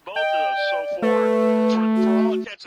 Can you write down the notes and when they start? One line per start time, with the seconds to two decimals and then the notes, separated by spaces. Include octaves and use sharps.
0.16 D#5 G5
0.57 D5
1.02 A3 B4
1.96 F#4